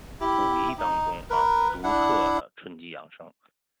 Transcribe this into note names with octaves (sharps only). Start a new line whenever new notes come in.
E4 G4
D#4
A#4 B4
D4 E4 F#5